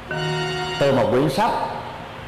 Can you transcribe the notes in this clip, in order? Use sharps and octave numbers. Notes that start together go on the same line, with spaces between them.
D#3 F#4 F5 A#5 F#6